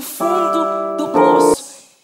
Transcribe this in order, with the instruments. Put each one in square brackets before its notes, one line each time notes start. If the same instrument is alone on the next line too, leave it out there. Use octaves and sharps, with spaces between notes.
[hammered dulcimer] G3 E4 D6
D3 F3 A#4